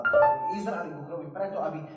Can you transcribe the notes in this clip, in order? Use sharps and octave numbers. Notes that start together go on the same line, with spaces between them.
F6
D5
A5